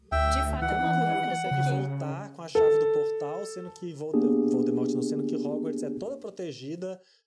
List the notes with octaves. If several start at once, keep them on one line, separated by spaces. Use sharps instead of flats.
D2 E5 G5
E3 F#5
C#3
A4
A#3 B3 D4 G4 G#4